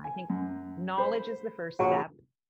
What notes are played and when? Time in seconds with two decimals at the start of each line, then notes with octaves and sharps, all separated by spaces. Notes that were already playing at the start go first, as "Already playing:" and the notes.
0.04 G#5
0.30 F#2
0.98 C5 B5
1.79 A#1 F#3 G#4 C#6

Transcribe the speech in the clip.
I think knowledge is the first step.